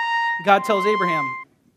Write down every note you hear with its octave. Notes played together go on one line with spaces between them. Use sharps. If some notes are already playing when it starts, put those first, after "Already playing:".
Already playing: A#5
C6